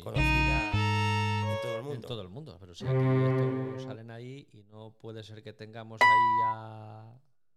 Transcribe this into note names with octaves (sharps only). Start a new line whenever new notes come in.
A#1 C#3 D#4
G#2 A4 A#5
C#5
C3
B5